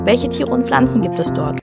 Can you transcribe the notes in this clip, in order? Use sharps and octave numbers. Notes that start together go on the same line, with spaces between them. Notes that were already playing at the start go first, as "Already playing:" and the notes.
Already playing: F2
A#3
A#3
C3
F3
C3